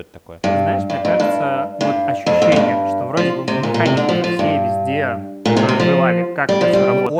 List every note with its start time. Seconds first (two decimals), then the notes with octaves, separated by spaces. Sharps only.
0.44 G2
0.90 G2
1.05 F2
1.20 G2
1.81 G2
2.26 F2
2.42 F2
2.52 F2
2.56 G2
3.17 F3
3.48 C3
3.63 A#2
3.74 A#2
3.86 C3
3.97 D3
4.09 F3
4.24 F3
4.39 G2
5.46 A#2
5.57 C3
5.69 C3
5.80 F3
6.49 G3
6.61 F3
6.73 G3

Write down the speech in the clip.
это такое. Знаешь, мне кажется, вот ощущение, что вроде бы мы механику уже все везде разжевали, как это все Мы работает.